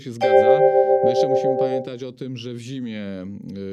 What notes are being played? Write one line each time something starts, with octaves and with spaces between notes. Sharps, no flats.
G4 C5 D5 G5